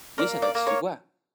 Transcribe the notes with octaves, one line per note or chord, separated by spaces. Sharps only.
A#3 D5
D5
A#3
C#5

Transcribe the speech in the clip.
也显得奇怪，